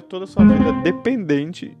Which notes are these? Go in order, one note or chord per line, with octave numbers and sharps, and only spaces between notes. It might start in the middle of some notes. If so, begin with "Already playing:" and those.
G#3
C4
C4